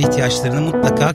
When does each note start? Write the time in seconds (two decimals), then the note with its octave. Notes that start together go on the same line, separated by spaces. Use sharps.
0.03 B1 B3
0.43 B2
0.73 B3
0.82 B1 A3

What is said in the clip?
ihtiyaçlarını mutlaka